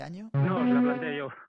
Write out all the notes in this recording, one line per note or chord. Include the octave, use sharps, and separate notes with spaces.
C#3
F#3
B3